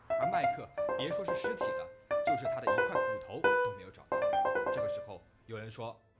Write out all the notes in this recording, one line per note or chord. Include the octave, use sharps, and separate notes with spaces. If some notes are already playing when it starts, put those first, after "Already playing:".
E5
F5
F5
F5
D5
C5
C5
D5
C5
B4
C5
D5
F5
E5
C5
B4
C5
B4
C5
D5
G5
C5
B4
C5
D5